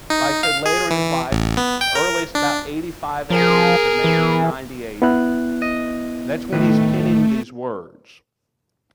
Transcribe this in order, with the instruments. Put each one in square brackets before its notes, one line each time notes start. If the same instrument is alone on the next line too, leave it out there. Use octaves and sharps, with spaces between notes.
[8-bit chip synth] D#4
F5
G#4
E3
A1
B3
G5
A#4
D4
[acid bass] F3 [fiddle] G#4 A#4
[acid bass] E3
[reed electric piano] B3 E4 F#6
[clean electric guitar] D#5
[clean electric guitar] A2 D#3 B4 [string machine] A3